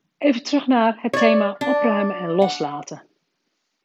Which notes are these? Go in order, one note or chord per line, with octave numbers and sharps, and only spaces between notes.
C#5 D5
D4
F#5